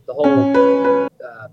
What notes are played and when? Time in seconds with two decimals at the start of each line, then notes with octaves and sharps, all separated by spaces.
0.24 C#4
0.54 B4
0.84 B4